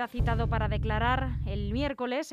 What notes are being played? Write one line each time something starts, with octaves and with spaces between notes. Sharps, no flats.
F1 C2 A2 D3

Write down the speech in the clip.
ha citado para declarar el miércoles,